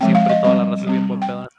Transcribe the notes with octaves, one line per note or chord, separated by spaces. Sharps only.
F3 G#3 C4 G5
F5
F5
D#5
G3 C4 D#5
G3 C4
G5